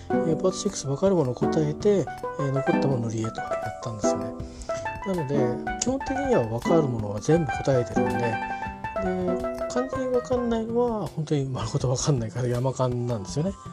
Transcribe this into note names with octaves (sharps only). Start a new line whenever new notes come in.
G3 B3 F#4 F#5
A3 D#4 F#4
F#5
B4
C5
E5
G5
G3 B3 D#4 A5
F#5
E5
F#5
B3 E4 G4 E5
E5
A5
B5
A5
A3 D#4 F#4
F#5
A5
G5
F#5
G5
A5
A3 C4 E4 G4 B5
G5
G5
F#5
E5
G3 B3 F#4 G5
A5
G5
A5
G5
A5
G5
A5
A5
E5
F#5
B3 F#4 E5
E5
E5
D#5
C5
D#5
C5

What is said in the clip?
えー、パート6分かるものを答えて、えー、残ったものを塗り絵とやったんですよね。なので、基本的には分かるものは全部答えてるんで、で完全に分かんないのは本当に丸ごと分かんないから山間なんですよね